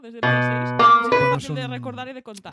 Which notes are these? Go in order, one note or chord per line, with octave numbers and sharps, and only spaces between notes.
B2
A#3
B4